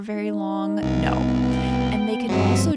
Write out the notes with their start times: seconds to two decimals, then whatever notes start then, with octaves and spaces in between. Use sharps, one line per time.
0.15 D#4
0.81 C2 B3
1.52 G5
2.29 G1 G2 F3 F#3 G#3 C4 E5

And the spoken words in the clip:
very long? No. And they can also